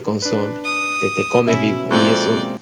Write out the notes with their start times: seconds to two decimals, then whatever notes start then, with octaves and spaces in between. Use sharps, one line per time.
0.22 D4 B4
0.64 D#6
1.18 E7
1.47 B2 C#4 E4 E5
1.91 F2 G#3 A#3 C4 D5 G5